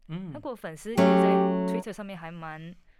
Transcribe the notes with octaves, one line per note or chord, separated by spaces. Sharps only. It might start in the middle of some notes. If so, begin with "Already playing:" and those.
F#3 A3 C#4 G4